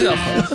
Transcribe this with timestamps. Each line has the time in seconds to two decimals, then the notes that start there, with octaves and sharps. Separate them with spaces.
0.10 D3
0.15 F3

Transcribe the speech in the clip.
יחד.